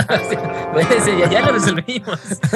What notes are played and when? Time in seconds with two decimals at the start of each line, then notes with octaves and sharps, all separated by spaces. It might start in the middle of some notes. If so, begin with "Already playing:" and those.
0.12 F#2 A2 F3 F#4 G4 C#5
0.82 G1 F2 C4 C#4 F#4 G#4 D6 E6
1.39 C3 G3 C4 E4 A#4 C#6 D6